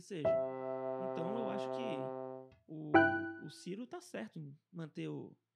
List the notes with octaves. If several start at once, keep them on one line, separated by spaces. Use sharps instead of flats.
C3 E5
G2 E4 G5 F#6